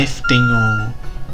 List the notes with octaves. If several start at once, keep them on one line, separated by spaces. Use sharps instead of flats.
F6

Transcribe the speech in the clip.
e tem o,